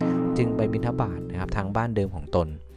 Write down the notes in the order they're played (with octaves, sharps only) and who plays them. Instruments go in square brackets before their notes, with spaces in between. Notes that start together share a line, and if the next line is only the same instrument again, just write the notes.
[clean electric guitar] B1 F3 C4 D#4 A4 D#5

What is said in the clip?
จึงไปบิณฑบาตนะครับทางบ้านเดิมของตน